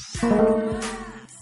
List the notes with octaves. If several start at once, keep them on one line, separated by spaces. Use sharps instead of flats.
A#3
G#3
A3